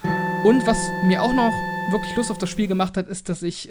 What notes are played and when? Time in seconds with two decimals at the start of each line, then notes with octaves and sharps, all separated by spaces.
0.04 E3 F#3 A5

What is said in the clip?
Und was mir auch noch wirklich Lust auf das Spiel gemacht hat, ist, dass ich